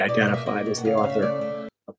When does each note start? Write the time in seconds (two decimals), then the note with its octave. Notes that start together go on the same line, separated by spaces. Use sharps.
0.08 B2 D5
0.21 D#5
0.27 A#3
0.34 E5
0.46 A#3 D#5
0.66 B2
0.78 F#5
0.85 C#3 F5
0.97 F5
1.03 C#3
1.10 E5
1.22 A3 D5
1.41 A3